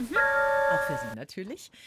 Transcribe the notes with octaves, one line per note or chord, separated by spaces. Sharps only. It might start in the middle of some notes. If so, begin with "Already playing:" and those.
C#5 D5 A5 F6 G#6 A#6